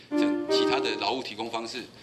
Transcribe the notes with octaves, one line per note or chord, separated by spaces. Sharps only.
D4 F4
D#4 G4